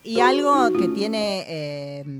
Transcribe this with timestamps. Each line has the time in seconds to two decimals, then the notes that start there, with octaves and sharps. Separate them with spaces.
0.15 F#4 G#4 C5 C#6
0.53 D#4 F#4
0.75 A3 C#4 F4
1.21 D#5